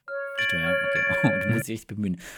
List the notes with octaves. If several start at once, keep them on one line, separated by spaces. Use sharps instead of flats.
C#5 F6
A6 D7 F#7
F6
A6 D7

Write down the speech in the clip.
Dito, ja, okay. Oh, du musst dich echt bemühen,